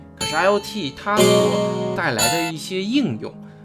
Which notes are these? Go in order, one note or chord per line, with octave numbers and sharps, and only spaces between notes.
A4
B2 F#3 G#3 C6 D6
B4 E5 F5 A5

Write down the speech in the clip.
可是 IOT 它所 带来的一些应用，